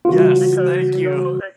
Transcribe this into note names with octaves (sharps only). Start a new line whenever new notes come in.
F4
C#3 E3 G3 F#4